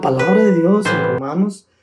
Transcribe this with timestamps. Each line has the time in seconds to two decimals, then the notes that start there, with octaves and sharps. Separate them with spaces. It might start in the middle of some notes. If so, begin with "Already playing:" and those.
Already playing: D3 F#3
0.19 B4
0.85 A2 E3 G3 B3 C5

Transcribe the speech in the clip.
palabra de Dios en Romanos